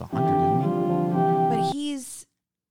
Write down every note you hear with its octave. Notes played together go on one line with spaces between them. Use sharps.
C3 E3 G4
D3
D3
D3 F3
E3 G3 F4
G3
D3 F3
C3 E3 G4
C3